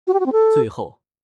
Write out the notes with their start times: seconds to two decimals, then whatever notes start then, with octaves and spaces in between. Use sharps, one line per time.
0.07 F#4
0.14 G4
0.20 F#4
0.26 C4
0.32 A4